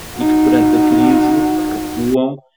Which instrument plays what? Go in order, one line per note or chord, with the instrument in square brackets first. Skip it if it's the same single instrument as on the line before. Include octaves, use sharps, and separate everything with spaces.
[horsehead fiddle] D#4 F#4